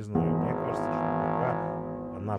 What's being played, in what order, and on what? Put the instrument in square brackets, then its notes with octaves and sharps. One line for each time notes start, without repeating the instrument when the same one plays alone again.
[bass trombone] G#1 [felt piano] E2